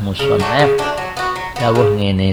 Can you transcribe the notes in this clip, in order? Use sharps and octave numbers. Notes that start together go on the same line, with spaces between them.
C#3
F#3 A3 D4
C#3
F#3 A3 D4
F#3
B3 F#4
F#3
B3 F#4
C#3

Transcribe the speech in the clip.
Musonef dawuh ngene